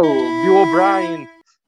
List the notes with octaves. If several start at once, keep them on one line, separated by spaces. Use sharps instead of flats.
E4